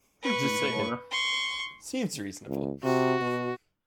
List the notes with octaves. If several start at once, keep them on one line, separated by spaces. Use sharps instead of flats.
B4 C#6
C6 C#6
C#2
C3 F#4
B2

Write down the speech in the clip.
seems just reasonable saying. seems reasonable.